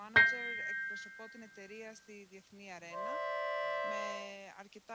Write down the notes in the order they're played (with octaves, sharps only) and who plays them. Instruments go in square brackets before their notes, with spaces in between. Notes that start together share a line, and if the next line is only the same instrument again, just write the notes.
[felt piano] G6 A#6 C7
[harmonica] C5 D5 E5